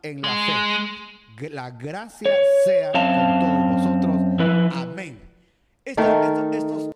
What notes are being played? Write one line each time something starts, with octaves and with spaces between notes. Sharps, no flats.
G#3
C#5
F#2 C4 F5 A5
F3 E4 B4
D#3 A3 D#4 A#4